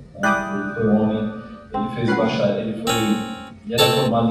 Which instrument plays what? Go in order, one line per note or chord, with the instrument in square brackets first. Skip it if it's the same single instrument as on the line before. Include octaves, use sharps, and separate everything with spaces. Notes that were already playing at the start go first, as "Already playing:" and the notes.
[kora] G3 E4 G#4 [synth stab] D5 D6 D#6 [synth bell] F#6 G6
[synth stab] C3 [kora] C4
[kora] F#3 B4 [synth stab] C#4 F#6 C7
[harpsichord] C4 C#4
C4 A4 C#5 A5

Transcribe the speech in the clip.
Né? Ele foi um homem, ele fez bacharel, ele foi ele era formado